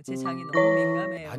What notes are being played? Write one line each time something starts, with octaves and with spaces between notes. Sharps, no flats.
C3
D6
E3 C#5 C#6 A#6